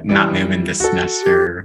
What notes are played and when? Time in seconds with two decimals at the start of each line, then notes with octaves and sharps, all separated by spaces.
0.09 E3 G3
0.80 F#4 A4
1.23 G4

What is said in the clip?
not moving this semester.